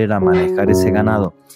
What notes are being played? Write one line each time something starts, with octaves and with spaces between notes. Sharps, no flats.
F#3
F#2